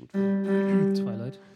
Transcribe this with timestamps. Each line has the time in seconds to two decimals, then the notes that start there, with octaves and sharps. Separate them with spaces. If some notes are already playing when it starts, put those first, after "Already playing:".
0.14 G3
0.45 G3